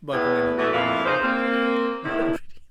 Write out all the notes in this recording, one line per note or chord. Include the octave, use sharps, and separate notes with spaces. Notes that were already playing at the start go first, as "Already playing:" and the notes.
E2 A2 B3
E3 A3 B3 D4 F#4
F2 A#2 E4 F5
D#4 G#4 C5
A#3 C4
E2 A2 D#3 E4